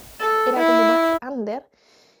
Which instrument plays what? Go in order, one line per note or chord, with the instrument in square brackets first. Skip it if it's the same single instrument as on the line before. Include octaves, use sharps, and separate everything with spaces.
[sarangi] A4
E4